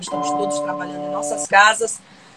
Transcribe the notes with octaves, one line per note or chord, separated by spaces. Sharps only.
D3 C6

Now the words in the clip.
estamos todos trabalhando em nossas casas.